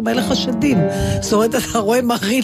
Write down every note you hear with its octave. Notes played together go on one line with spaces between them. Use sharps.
D#2 E3 F#3 G#3
C#3 F#3 G3
D#3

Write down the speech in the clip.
מלך השדים. זאת אומרת, אתה רואה מרי